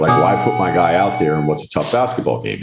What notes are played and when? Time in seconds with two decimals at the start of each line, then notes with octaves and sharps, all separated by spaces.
0.08 B2 D5 F#5 G#5 D6 D#6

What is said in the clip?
Like, why put my guy out there and what's a tough basketball game?